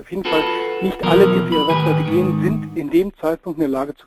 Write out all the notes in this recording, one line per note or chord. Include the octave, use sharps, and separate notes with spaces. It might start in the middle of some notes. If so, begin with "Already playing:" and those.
F4 F#4 A4 B4
E2 B2 F3 F#3 A#4
B5
A2 D#3 G4 B4 G#5
G#2 D#3